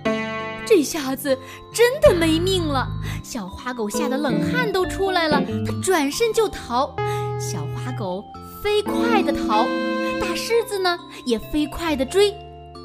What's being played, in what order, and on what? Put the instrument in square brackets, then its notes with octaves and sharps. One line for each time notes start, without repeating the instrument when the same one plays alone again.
[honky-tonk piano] A3
[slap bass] G#1 D#2 A2
[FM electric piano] A3 B4
E3 F#3 D4
G#1 D4 A6
D#4
F3 G3 A3 C4 F4 F#4
G#2 A3
[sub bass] B2 [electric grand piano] G#4
[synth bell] A3 B3 C#5 [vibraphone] E4 F5
[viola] C5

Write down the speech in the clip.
这下子真的没命了，小花狗吓得冷汗都出来了，它转身就逃。小花狗飞快地逃，大狮子呢也飞快地追。